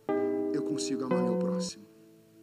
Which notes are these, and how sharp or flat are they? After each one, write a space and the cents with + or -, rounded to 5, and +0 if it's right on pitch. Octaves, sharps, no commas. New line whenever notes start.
B3 +40 D#4 +0 G4 +35
F#3 -25 B4 +45